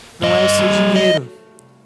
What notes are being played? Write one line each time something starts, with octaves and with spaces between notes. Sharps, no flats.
G2 D#5
G3
D#5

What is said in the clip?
não é o seu dinheiro,